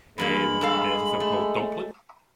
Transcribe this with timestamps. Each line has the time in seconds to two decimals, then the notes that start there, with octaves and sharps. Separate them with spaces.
0.18 E2 G2 G#3 A#3 B5
0.61 G2 A4 F5
1.20 A3